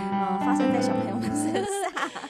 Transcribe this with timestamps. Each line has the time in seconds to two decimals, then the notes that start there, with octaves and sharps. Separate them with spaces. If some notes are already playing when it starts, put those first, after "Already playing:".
Already playing: F#3 G3
0.12 G3
0.41 G3 D4
0.60 C4
0.69 A2
0.78 B3
0.97 A2
1.25 A2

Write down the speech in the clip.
呃发生在小朋友们身上。